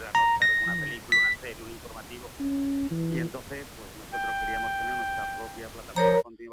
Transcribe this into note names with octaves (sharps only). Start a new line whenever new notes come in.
A#5
A#6
B6
C#4
E3
G5
F3 A#4 C#5 A#5